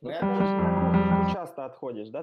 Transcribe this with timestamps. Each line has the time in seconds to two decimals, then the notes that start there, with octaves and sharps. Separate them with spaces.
0.22 G3
0.40 G3
0.58 F2
0.76 F2
0.94 G3
1.11 G3